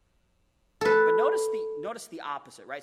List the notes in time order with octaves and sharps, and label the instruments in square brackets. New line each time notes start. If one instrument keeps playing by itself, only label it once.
[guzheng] A4 B4